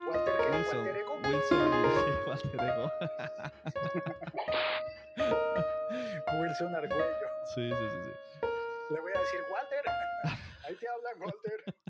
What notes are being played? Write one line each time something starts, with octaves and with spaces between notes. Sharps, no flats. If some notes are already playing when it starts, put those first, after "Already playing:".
Already playing: F4
D#5
C#5
A#4
G#4
G#4
C#5
F4
D#4
F4
G#4
A#4
C#5
F5
D#5
C#5
D#5
D#5
A#4
D#5
F5
C#5
D#5
C#5
A#4
C#5
F5